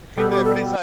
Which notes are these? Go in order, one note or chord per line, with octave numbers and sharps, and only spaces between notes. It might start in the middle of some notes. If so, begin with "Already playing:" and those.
B2 G3 B3 A4
G4
A4